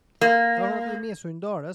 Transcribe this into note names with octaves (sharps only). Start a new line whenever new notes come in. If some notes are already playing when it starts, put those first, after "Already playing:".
A#3